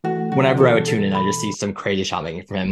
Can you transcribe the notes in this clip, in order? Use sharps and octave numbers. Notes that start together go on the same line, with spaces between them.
E3 A3 F#4
D3 F#3 F#4
D3
B2 E3 A4
A4
B5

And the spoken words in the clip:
Whenever I would tune in, I just see some crazy shot making from him.